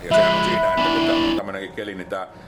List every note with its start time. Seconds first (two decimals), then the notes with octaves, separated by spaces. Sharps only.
0.11 F3 G#3 E5 B5 F#6
0.77 E3 B3 D4